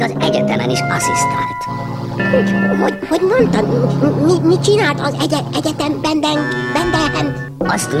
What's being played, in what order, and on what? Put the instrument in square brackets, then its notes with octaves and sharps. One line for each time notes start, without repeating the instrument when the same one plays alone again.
[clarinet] G#3
F5
B5
[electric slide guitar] G3
[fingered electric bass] C#3 F3 C4
[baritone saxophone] B2 [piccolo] A6
[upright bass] F2 C3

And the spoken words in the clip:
az egyetemen is asszisztált. Hogy, hogy mondtad, mi, mit csinált az egye, egyetem benden, benden? Azt